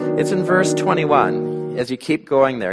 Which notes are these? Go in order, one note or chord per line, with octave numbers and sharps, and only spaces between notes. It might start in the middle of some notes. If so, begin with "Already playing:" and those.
Already playing: D#3 F#3 B3 D4
D#3 F#3 B3 D4
D#3 F#3 A#3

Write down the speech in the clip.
It's in verse 21, as you keep going there.